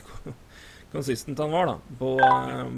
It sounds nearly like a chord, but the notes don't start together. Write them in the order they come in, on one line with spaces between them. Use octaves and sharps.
G6 G5 F#6 B5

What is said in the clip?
consistent han var da på, uh,